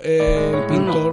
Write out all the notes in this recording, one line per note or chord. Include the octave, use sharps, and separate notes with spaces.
A2 D5
G#3
A2 C#5
A2
A2 B4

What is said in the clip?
el No, pintor.